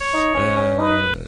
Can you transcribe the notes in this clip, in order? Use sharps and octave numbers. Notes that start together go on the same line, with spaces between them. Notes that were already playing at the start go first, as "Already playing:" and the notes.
Already playing: C#5
D#4
C#4
C#4
D#4 B4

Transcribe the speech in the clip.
Euh,